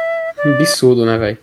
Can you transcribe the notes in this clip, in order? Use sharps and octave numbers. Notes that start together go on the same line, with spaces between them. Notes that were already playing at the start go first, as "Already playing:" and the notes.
Already playing: E5
D5